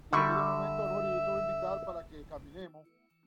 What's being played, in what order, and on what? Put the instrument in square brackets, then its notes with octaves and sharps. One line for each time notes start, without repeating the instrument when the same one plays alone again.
[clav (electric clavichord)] D3 G3 [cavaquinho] F#4 B5 C#6 [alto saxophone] E5